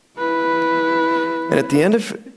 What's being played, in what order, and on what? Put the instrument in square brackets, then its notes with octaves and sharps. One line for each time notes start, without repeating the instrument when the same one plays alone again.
[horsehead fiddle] E4 B4